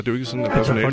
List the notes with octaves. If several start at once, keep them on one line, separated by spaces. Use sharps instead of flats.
A#2 E3
G3 D4
C#4 F4 G4 A4 C#5
A2 D3 C4 G4 A#4